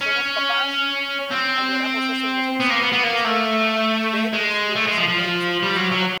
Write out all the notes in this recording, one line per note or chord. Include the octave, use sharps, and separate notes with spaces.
C#4
C4
B3
A#3
B3
B3
A#3
A3
G#3
A3
G#3
F3
F3
G3
F#3
F#3